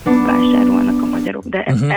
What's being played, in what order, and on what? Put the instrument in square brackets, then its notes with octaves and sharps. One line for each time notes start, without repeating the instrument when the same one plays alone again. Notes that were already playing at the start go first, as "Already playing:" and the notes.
[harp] B3 D4